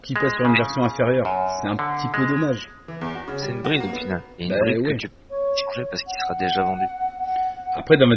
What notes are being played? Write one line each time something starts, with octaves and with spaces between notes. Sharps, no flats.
G#3
C#3
F#2
D3
G#3
E3
E2
F#4
C#3
G3
F#4
A#3
B3
C#5
F#5
F#5